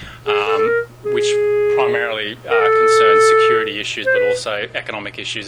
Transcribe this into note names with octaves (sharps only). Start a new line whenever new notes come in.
G#4
A4
A4
A#4
G#4
A#4
A4
C5
B4